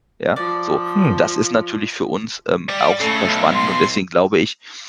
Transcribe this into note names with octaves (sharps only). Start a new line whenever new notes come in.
F3 D5
G3 D5
C#3 A3 A4
B1
C6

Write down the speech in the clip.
Ja, so. Hm. Das ist natürlich für uns ähm, auch super spannend und deswegen glaube ich,